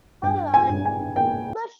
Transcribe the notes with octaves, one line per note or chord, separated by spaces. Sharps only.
G2 G5
G#5
G2
G#5
A#3 G5